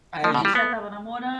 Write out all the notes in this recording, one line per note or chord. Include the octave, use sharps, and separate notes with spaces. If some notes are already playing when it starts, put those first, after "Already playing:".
F3
B2
G3
B3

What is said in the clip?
Aí a, gente, gente já tava namorando.